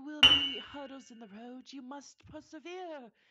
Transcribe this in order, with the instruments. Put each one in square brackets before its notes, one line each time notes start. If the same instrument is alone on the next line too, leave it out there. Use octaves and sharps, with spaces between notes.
[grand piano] F7 F#7